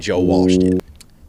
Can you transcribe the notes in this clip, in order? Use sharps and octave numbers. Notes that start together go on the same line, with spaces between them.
F#2